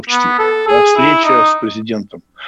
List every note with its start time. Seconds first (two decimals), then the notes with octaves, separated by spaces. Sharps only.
0.10 B3
0.39 A4
0.68 G#4
0.97 E4
1.24 D#4